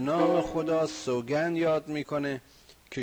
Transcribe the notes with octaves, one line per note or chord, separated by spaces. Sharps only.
D#4 B4 C5 E5 F#5 C#6